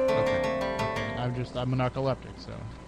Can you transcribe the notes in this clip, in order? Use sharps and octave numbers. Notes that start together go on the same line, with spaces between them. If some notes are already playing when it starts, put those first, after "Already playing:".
Already playing: C4 D4
F2 D3 A3
A#3
A3
G3
A2 A3
A#3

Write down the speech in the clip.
Okay. Okay, I'm just I'm a narcoleptic, so